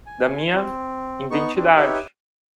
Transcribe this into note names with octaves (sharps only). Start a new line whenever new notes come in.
G#5
C4
B3 D#4 C#6
C4 D4
D#4 G4 B4 C#5 E5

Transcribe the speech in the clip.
da minha identidade.